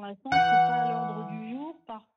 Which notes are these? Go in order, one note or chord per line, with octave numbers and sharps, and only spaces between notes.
E3 F#5 G6